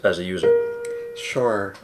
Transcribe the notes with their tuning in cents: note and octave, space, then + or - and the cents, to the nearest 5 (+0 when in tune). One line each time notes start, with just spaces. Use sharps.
A#4 +20